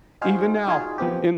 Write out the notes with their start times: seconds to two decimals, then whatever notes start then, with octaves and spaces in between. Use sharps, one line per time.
0.22 D#4 F#4 G#4 C5 F5
0.67 D#4 F4 F#4 G#4
0.98 F3 B3 C4 G4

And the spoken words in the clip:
Even now, in